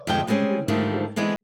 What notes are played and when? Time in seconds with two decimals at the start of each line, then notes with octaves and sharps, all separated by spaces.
0.07 F2 C3 G#3 C5 G5
0.27 G3 G#3 C4 C#4 G#4
0.68 G#2 D3 D#3 F3 G3 A3
1.16 D3 E3 G#3 B3 C4